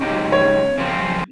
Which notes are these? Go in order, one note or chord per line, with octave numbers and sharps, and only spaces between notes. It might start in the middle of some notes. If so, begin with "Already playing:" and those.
Already playing: C#3 G#3 D#4 G4
C#5
C#3 F3 C4